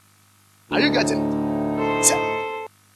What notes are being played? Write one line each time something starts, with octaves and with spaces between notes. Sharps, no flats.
D2 A2 D#4
A4 C5